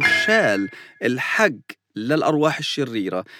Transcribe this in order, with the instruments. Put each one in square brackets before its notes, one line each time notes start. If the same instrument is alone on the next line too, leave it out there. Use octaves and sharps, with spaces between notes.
[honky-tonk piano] G#6 C7 D7